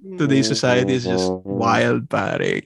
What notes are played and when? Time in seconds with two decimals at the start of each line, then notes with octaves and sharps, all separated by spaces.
0.25 A2
0.65 G2
1.04 F#2
1.45 G2